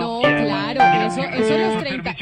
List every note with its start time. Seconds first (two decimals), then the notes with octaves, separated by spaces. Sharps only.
0.24 D3 D4 D5
0.79 F3 F4 G5
1.35 A3 A4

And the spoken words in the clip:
No, claro, eso, eso los 30.